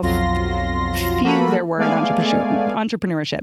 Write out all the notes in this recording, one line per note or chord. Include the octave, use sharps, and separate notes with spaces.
B1 F2 F#3 F4 C6 A#6
F3 A#3 F#4 A4 B5
G#3 A3 B3 D5 F5 G#5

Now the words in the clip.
F- few there were in entrepreneurship.